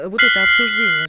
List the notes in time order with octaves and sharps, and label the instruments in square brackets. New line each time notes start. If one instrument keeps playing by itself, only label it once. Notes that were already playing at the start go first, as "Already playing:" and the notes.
[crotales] F6 F#6 B6 C7 F#7